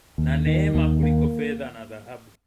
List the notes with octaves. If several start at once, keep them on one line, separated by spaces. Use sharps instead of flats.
D#2
D#3
D#2
A#3